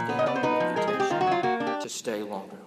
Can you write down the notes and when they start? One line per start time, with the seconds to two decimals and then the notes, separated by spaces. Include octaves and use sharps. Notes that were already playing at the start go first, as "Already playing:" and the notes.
Already playing: A#2
0.09 B3
0.19 D#5
0.26 B3 D5
0.35 C5
0.43 D#4 B4
0.60 F3
0.76 G#3 A#4
0.87 G#4
0.93 C4
1.00 G4
1.10 D#3 F4
1.21 F#4
1.27 F#3 F4
1.43 A#3 F#4
1.60 D4
1.67 G4